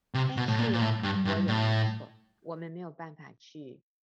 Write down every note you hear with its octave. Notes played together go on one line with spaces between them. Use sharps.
C3
B2
A2
A#2
A#2
A2
G2
G2
A2